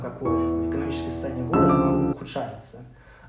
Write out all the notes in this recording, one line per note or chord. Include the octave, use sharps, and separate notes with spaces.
E2 E3 C#6
D2 C#3 F3 E6
D6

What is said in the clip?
какое-то, экономическое состояние города, оно ухудшается.